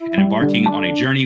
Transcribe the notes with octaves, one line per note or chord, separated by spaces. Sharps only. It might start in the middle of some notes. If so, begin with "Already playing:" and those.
Already playing: E4
G3
D3
D4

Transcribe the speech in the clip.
and embarking on a journey